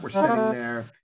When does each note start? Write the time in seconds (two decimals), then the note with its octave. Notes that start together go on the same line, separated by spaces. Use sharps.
0.14 G3
0.21 D#4
0.28 A#3
0.35 A3